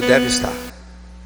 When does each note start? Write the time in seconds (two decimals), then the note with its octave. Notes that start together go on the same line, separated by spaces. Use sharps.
0.02 B3